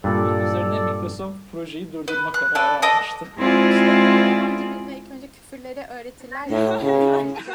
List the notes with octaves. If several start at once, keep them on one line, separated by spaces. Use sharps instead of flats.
G2 A#2 A4 D5
B4
F#6
A4 B4 D5
A4 D#5 D6
G#3 C4 E4 F4 G#4 D5
A2
C#3